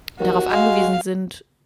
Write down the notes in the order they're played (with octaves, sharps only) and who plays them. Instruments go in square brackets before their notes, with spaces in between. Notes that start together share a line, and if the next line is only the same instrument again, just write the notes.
[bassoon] D#2 [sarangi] F#4
[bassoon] G#3 [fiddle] F5